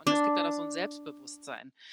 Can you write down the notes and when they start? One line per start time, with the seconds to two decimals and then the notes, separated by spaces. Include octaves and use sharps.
0.07 D4